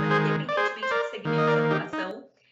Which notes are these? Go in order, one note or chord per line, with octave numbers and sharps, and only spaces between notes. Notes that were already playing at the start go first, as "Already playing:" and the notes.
Already playing: D#3 G#3
G#4 C5
D5
G#4 C5
C5
A#4 D5
D#3 A#3
D#5
A#4 D5
D#4 G4
D#4